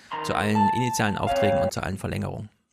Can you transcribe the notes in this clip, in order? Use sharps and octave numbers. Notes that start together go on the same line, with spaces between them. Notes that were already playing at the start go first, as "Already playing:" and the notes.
D#3 A#5 C6
A5
C4 C#5 F5